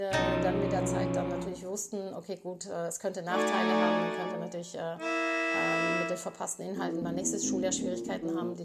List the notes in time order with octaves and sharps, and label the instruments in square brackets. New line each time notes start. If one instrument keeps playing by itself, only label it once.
[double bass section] B1 [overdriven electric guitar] C#3 F3 [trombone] C#4 [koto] D#4 A4
[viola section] A3 D#4 F#4 D5 G#5
[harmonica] A#3 E4
[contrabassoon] F2
E3
D#1
E2
G#1
D#1
D1
A#2
D1
E3
A#2